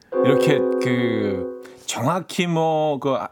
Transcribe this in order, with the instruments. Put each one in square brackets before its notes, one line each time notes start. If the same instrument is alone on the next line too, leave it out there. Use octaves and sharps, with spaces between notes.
[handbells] C4 F#4 G#4 B4 C5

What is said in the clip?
이렇게 그 정확히 뭐 그